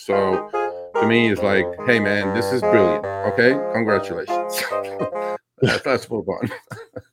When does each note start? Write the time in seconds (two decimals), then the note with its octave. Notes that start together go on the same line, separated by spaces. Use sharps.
0.11 D#3 F4
0.14 G#3
0.31 D#4 G4
0.53 F2 F4 G#4
0.94 D#3 G#3 G4 A#4
1.36 F2
1.78 D#3 G#3
2.20 G2
2.62 F3 G#3
3.03 G2
3.44 F3
3.50 G#3
3.87 G2 D#4
4.28 F3 G#3 F4
4.70 G2 C5 D#5
4.98 C5 D#5
5.12 F3 G#3